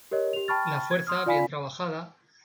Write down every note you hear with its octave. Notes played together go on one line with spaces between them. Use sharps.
G4 A#4 C#5 D#5
G4 F7
G5 A5 B5 C#6 F6 A6
G#6
C6 D#6 F6
F4 D5 F5 G#5 B5 B6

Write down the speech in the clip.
La fuerza bien trabajada